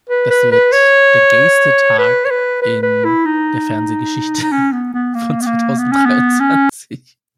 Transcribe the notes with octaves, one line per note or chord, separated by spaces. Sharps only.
B4
B4
B4
C#5
B4
C#5
B4
B4
B4
E4
D#4
D#4
C#4
B3
B3
A#3
B3
A#3
B3
C#4
B3
C#4